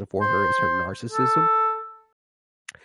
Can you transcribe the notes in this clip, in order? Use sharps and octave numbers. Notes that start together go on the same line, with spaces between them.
C5
A4